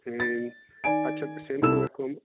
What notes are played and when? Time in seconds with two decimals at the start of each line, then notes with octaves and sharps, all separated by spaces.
0.20 A6
0.84 D#3 D5 G#5 D7
1.62 C2 E4 A4 E6 E7